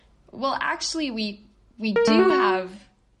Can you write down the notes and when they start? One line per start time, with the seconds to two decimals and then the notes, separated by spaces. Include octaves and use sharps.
1.96 A#4
2.07 A3
2.19 F#4
2.30 F#4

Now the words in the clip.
well, actually, we we do have